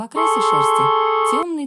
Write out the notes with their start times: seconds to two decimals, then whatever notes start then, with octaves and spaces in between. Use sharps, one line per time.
0.16 G#4 A4 C6 C#6